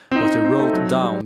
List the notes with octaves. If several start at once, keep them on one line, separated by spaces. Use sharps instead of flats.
C4
D#4
C4
A3
F#3
G3